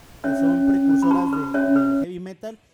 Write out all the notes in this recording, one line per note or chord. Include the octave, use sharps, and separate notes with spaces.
C#4 C#5 E5
C#4
C#4
C#4
B5
F#4 A5 C#6
B4
C#4 C#5 E5
B4